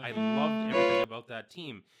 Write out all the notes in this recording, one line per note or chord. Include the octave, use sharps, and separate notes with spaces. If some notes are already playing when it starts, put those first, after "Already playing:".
A3
F4 B4 C#5